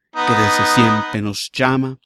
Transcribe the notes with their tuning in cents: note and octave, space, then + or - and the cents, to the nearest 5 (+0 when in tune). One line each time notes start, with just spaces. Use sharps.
B3 +0 D#4 +0